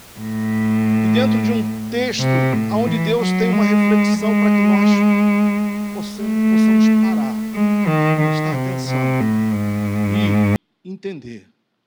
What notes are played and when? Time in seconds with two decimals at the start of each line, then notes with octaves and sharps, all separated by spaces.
0.20 A2
2.20 C3
2.53 A2
2.87 E3
3.20 F#3
3.53 G#3
4.20 G#3
6.20 A3
7.54 G#3
7.87 D#3
8.20 D#3
8.54 C3
8.88 C3
9.21 A2
9.54 G#2